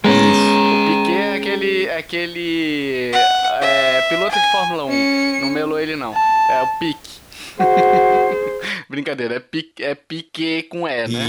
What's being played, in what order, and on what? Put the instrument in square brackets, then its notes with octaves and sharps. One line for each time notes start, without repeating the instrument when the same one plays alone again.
[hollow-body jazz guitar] G#3 B3 C#4 [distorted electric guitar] G5 A#5
[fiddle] F#5
E5
G#5
[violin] C#4 C#7
[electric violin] A5
[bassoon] F#4 [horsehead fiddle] G#4 C5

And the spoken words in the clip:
Isso. O Piquet é aquele, é aquele é, piloto de Fórmula 1. Não melou ele, não. É o Pique. Brincadeira, é Pique, é Piquet com E, né?